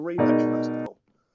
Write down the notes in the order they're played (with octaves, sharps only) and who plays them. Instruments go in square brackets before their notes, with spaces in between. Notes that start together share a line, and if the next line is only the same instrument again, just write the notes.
[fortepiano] B2 G#3 D#4 A#4 D5